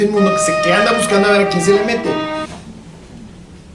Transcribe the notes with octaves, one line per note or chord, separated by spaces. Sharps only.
D#5
G4
G4
E4
D#4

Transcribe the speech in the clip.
inmundo que, se, que anda buscando a ver a quién se le mete.